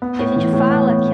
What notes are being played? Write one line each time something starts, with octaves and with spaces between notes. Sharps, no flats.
B3
A2
E3
A2
B3
A2